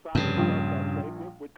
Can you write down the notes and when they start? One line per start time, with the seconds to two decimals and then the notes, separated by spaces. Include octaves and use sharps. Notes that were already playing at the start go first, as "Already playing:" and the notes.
0.15 F1 G2 C#3
0.37 A#1 A#2 G3